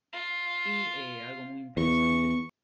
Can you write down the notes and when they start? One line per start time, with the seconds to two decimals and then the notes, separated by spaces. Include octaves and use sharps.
0.13 F4
1.77 E2 C#6